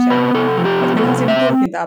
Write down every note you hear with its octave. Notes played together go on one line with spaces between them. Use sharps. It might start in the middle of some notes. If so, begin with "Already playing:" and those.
Already playing: B3
C3 B4
C3 A4
F3
G4
B3
A4
C3
C4 E5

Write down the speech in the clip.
se et kyllähän siinä on tulkintaa